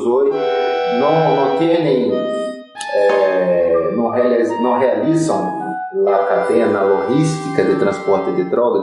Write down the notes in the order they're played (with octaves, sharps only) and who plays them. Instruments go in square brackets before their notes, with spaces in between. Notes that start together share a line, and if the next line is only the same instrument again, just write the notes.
[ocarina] B4 [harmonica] E5 F#5 G5
[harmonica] D#5
[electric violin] G#5 A5
[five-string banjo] D#4 C5 C#5
[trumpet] D6
D#5
A#5
D#4
G#5
F#5
[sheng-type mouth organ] G4 C6 [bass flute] B4
[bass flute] A4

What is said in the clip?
hoje não, não têm, é, não, não realizam a cadena logística de transporte de drogas,